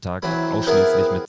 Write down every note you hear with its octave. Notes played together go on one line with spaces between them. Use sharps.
E3 F#3 C4 B5
B3 C4 E4 G#4 A#4 B4